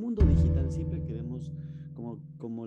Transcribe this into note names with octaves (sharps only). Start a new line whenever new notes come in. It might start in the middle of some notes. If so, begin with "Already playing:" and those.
E2 D3